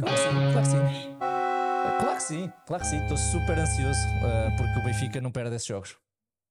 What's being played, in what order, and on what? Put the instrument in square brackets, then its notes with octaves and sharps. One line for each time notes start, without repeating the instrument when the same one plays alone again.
[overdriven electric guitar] G#4 C#5
C#3
[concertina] C4 F#4 E5
[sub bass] D2 [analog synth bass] G#2 [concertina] G5